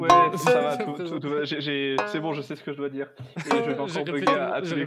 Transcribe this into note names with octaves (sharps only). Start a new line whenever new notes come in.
F4
B3
G#3
A#3
C#4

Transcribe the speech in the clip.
Ouais, ça va, c'est bon, je sais ce que je dois dire. Et je vais encore bugger à,